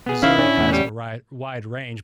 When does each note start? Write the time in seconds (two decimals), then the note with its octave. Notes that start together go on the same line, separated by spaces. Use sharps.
0.06 B3 G#4
0.23 D#3 C#4 E4 F5
0.38 C#4 D4
0.57 E2 A2
0.72 G3